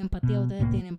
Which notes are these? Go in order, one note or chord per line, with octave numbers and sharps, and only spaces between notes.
B2
C2 A2 F3 A#3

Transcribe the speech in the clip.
empatía ustedes tienen